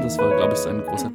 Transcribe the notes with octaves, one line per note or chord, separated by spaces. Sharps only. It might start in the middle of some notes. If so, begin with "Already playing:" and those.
Already playing: E2 D#3 A#3 E4 E5
B4
C#5
D#5
G#5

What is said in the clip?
Das war, glaube ich, sein großer mhm.